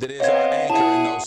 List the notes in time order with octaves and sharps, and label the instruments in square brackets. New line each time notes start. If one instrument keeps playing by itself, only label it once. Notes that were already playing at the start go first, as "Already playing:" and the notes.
[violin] B3 C4 [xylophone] C#5 G#6 [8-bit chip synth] D#5 F5
[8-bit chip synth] E4 E5 [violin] G#4 F#5 [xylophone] A5